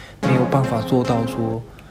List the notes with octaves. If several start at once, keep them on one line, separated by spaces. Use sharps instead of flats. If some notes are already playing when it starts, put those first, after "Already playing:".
C#3 F3 G#3 C#4
C4
C4